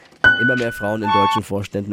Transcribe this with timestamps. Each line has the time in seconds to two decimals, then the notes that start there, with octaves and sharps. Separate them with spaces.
0.24 F#6
1.04 A5 C#6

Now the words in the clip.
Immer mehr Frauen in deutschen Vorständen.